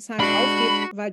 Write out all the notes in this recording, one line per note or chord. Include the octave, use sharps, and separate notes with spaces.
G#3 D4 F#4 B5